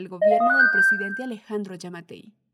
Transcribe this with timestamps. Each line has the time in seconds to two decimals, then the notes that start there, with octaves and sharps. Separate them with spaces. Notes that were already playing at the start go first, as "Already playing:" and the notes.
0.21 D#5
0.31 F5
0.40 D#6
0.50 F#6
0.59 G6